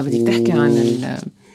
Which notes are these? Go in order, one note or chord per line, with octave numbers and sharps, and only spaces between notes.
A#2
A#2